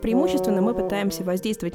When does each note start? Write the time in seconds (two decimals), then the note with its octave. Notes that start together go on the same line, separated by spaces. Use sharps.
0.08 F#3
0.72 F#3
0.88 E3
1.04 E3